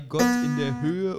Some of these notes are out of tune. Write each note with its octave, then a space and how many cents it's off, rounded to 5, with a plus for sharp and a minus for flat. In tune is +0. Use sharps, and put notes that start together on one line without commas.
B3 -25